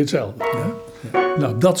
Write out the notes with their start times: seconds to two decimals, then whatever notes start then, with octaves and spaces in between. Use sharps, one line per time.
0.40 A#4 E5 A#5 C#6
1.14 F#4 C#5 F#5 C#6